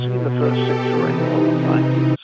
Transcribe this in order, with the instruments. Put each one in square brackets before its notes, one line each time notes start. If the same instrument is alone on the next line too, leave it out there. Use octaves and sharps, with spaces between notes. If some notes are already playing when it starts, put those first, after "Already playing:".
Already playing: [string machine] B2
G4 A4
C3 E3 D#4